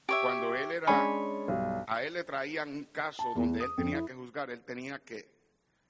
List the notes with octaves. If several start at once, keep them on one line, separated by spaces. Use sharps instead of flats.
G4 C#5 E5
G#3 C#4 D4 C#5 G#5 B5
B1 G2
A5
E2
D#6
F2
E4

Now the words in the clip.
cuando él era, a él le traían un caso donde él tenía que juzgar, él tenía que